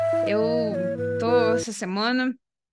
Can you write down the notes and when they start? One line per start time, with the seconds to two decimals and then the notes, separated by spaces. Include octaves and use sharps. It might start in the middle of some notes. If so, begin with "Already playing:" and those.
Already playing: G#2 E5
0.13 E4
0.27 D#5
0.42 E3
0.70 A#3 C#5 D#5
0.98 G#2 B4
1.27 E4 B4